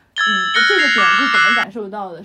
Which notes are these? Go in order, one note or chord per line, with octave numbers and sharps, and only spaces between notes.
E6 G#6 A6 G7
F6 F#6 A#6 C#7 G7
G#6 A#6 C7 F7
D6 G#6
F6
D6 E6 F#6 C7